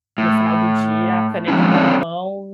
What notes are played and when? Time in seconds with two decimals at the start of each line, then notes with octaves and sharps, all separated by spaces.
0.18 A2
1.48 F3 F#3 G#3 C4 C#4 E4
1.73 C4 D4 A4 C#5 D5